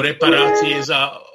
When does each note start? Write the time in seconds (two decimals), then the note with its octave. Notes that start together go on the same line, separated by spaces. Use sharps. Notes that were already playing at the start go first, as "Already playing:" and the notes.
0.20 B4
0.25 E4
0.31 D#5
0.36 G#4